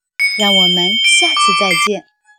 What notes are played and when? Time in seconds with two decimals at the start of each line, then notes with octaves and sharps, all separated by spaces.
0.20 C#7
0.40 G7
1.04 D7
1.37 D6
1.71 C7